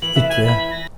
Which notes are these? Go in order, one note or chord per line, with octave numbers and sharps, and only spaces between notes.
E3 F#7
E2 E3 E5
G#5
B5
A#6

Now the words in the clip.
ikke,